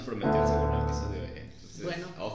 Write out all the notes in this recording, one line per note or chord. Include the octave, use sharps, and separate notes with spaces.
D2 D3 B3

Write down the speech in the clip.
prometió un segundo episodio. Eh. bueno,